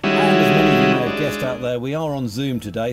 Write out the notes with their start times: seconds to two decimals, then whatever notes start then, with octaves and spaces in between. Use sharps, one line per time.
0.04 D#3 G3 G#3 C#4 E4 F#4
1.06 G#3 D4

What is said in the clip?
And as many of you may have guessed out there, we are on Zoom today,